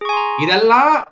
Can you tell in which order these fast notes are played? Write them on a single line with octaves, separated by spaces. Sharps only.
G#4 C#6 G#5 C6 A#5